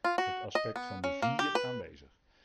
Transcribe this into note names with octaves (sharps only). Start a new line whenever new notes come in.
F4
F#4
D#5
B3
C#4
A#3
G4
B4